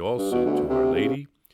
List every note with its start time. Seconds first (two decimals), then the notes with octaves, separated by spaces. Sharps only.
0.17 G2
0.31 B2
0.45 D2
0.69 C3
0.94 C#3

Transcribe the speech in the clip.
also to Our Lady,